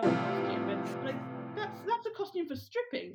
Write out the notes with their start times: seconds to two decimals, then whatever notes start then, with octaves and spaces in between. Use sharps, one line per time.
0.02 A2 C3 E3 F3 G3 F4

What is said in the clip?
of her costume, and I'm like. That's that's a costume for stripping.